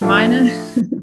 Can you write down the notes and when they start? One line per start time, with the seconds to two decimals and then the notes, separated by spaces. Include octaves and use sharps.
0.02 A2 F3 D4 F4 A4